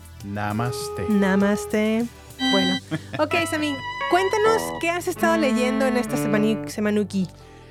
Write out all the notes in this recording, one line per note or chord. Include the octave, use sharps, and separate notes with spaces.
G#4
C4 G6 B6
E5 B5
C#5
E2
A3
D3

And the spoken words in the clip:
namaste. Namaste. Bueno, ok, Sammy, cuéntanos qué has estado leyendo en esta semani- semanuki.